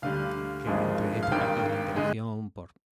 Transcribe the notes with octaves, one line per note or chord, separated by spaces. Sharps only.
D2 D3 G3 F5
G#1 G2 F3 G#3
F5
G#1 G2 D#3 G5
D3 G#3